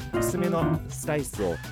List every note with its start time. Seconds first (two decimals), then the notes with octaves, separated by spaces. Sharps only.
0.13 A2 F4 D5 D#5
0.37 G3
0.62 E2 D#3 D4 E4 F4 C6